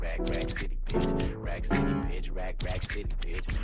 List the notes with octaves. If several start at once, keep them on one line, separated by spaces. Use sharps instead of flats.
F#3 B3 E4
E2 C#3 F#3 A3
D2 C#3 G3